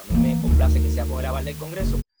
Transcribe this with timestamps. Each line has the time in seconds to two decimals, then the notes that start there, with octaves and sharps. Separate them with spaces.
0.10 E3 A#3
0.47 D2 D#3
1.80 F#1